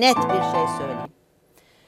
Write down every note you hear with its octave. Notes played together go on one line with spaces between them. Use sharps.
D6
A2 E3 B3 A5 C6
D5 F#5
F#5 A5
A5 C6